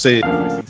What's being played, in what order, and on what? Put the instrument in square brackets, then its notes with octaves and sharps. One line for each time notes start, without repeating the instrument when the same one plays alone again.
[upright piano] D2 C#3 F3 A#3 D4 [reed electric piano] F5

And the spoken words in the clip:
C'est,